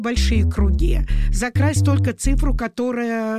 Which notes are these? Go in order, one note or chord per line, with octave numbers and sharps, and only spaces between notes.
C2
E2
C#2
F#1
D1
G2
G2
E1